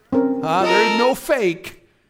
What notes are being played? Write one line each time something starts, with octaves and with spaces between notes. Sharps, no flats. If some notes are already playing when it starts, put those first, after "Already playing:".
C4 C#4 A#4
F4 A4 A#4 D#5